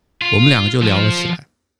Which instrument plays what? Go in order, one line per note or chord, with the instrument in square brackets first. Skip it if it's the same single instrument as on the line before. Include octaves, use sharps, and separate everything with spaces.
[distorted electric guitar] F4
F3